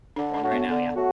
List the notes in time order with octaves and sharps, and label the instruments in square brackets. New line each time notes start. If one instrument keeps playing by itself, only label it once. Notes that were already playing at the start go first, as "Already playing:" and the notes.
[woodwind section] D3 [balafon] D4
[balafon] D4
[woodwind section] F#3 A3 F#4
[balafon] B3
[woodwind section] D3 [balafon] B3
[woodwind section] F#3 A3 F#4